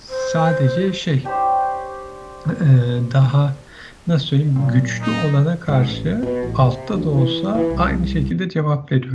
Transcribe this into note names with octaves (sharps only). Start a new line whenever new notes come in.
C5
D4 G4 C5 C#5
A#2 F#3 C4
D#4
G#2
A1
B2
A1
C3
D2
E3
E3
C2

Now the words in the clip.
sadece şey e, daha nasıl söyleyeyim güçlü olana karşı altta da olsa aynı şekilde cevap veriyor.